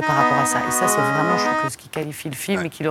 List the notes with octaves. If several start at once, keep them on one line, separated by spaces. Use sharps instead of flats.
D#4 D#5
B3
D#4
B3
F#4
G#3
C#4
G#3
B3
D#4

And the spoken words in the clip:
par rapport à ça. Et ça, c'est vraiment, je trouve, que ce qui qualifie le film et qui le